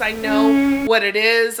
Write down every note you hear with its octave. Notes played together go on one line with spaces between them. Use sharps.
C#4